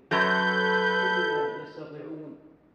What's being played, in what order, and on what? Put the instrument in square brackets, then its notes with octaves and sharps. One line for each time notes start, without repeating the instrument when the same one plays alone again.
[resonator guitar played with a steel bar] F#2 F#3 [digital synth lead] A4 [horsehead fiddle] B4 [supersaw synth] G6